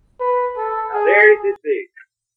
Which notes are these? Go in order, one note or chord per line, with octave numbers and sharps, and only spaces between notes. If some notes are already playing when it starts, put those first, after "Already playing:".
B4
A4
G#4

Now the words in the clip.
Now there is this big,